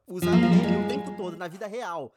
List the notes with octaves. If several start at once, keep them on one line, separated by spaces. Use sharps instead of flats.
F3
A#3
F3
G3
G#3